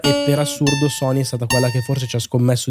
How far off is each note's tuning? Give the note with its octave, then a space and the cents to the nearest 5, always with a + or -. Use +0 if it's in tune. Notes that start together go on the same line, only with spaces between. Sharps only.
D4 -45
A5 +15
A#5 -30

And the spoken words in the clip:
e per assurdo Sony è stata quella che forse ci ha scommesso